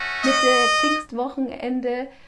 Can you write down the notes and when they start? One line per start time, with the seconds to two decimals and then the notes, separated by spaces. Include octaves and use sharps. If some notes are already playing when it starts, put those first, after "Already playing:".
Already playing: A3 C#4 F#4
0.23 D#5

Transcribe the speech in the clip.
Mitte Pfingstwochenende,